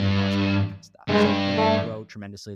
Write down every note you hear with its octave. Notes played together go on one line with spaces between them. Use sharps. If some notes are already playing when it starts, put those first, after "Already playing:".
Already playing: G2
G2 G#3
A3